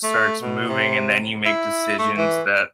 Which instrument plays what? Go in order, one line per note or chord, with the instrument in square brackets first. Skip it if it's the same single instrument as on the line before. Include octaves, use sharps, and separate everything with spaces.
[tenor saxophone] A3
B2
C3
E4
A3
E3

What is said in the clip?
starts moving, and then you make decisions that